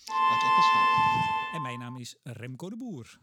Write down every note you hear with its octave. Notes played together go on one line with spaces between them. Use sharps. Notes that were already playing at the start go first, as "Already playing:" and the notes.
A5 C6